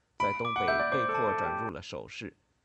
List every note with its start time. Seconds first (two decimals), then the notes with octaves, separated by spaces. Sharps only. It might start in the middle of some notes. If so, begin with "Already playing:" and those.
0.20 B5 D7
0.45 D6
0.56 F#5
0.68 E5 G6
0.79 D5
0.92 C5 D6
1.09 A4
1.15 A5
1.28 A4
1.38 A5
1.45 G4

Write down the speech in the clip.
在东北被迫转入了守势，